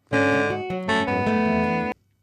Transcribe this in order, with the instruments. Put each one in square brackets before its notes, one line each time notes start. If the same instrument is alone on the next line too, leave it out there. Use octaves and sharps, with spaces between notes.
[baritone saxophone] D3 [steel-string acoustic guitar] C#4
[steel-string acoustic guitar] G#2
F#4
F#3
[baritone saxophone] A3 [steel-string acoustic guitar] C#4
[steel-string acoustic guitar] G#2 [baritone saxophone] B3
[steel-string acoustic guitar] A3
E2
D4